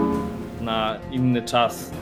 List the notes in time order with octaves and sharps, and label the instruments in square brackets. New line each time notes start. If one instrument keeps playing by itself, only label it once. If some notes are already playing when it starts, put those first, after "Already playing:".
Already playing: [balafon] F#3 A3 C#4 E4 G#4